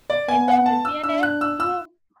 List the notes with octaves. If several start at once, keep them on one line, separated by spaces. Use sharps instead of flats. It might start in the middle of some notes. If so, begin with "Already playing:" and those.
D5
B3 G#5
F#5
A5
E6
D4 E6
F#6
E6
E6